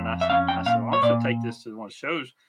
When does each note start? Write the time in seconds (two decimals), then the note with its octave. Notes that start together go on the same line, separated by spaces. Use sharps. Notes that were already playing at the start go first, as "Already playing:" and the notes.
Already playing: F2
0.21 E5
0.30 C#4 F5
0.48 G5
0.66 A#2 F5
0.93 C#5
1.02 A#2 D5